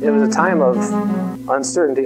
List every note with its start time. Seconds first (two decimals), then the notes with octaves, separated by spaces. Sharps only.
0.03 A3
0.38 F#3
0.73 G#3
0.90 G#3
1.07 F#3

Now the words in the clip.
It was a time of uncertainty.